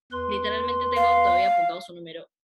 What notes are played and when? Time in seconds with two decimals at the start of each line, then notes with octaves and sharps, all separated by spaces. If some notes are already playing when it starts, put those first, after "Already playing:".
0.12 E2 B4 C6
0.96 F5